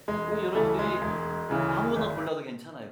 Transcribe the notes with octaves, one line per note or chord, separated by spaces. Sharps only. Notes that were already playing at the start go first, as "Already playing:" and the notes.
E1 G#3
G#3
D2 C#3 E3 A3
G#3
E1 G#3
D2 C#3 E3
G#1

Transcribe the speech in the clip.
이거 여러분들이 아무나 골라도 괜찮아요.